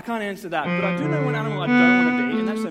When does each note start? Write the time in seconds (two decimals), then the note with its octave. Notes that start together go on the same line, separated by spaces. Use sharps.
0.65 F3
0.99 D3
1.66 B3
2.28 A3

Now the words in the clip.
can't answer that. But I do know one animal I don't want to be, and that's a